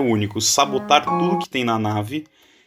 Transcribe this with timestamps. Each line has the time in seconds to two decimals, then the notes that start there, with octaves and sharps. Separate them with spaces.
0.63 G#3
1.07 F3 G#5 C#6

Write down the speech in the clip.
único: sabotar tudo que tem na nave